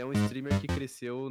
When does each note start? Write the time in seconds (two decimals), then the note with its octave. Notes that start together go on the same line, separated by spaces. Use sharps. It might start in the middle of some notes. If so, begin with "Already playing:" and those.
0.15 G#2 G#3
0.51 G2 G3
0.69 F2 F3